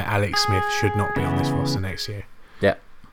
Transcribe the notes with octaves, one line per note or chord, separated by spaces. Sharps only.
G#4
C#3 E3 B3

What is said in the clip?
Alex Smith should not be on this roster next year. Yeah.